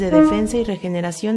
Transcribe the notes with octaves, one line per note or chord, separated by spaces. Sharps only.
D#4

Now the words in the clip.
de defensa y regeneración